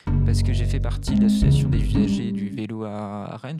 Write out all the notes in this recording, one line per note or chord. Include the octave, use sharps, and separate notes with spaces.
F#1
G#3 C4
E2 C#3
G1
G3 C#4